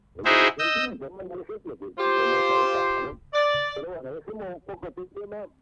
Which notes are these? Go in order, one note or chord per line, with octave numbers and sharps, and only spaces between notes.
D#4 E4 F#4 G#4 C5 E5
D#5 E6 G6
F4 G4 C5
D5